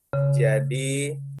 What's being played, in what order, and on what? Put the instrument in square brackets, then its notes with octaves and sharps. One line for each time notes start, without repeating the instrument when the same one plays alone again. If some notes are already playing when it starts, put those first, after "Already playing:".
[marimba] C#3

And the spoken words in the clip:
Jadi,